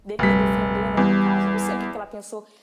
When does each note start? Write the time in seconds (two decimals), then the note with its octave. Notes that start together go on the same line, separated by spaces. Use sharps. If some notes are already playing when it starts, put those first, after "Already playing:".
0.19 F1 A#1 G3 B6
0.97 E2 G3